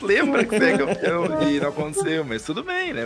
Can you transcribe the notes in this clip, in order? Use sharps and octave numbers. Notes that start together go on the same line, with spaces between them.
C#4
C4
D#4
G4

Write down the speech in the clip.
Lembra que você é campeão. E não aconteceu, mas tudo bem, né?